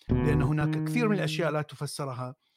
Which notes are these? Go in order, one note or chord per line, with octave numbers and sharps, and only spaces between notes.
D#1 D2 B2
D#3